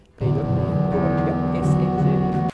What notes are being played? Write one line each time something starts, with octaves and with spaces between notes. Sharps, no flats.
E2 A2 D3
F#2 B2
E2
D3 F#3
E2 D3 F#3
E2
D3 F#3 F#4
D3 F#3 F#4
E3 A3 F#4